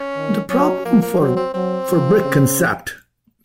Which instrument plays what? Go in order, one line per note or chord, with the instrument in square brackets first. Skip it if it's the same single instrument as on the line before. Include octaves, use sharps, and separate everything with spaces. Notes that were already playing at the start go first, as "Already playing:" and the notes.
Already playing: [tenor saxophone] C#4
[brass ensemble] D#3
[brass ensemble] F#3 [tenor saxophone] C#4
[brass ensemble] F3 [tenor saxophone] A#3
[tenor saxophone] A#3
[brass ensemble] F#3 [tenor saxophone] C4
[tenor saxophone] C4
[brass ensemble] F#3 [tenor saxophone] C4
[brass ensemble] F3
C#3